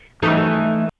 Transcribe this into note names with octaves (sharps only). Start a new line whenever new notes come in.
E3 A3 D#4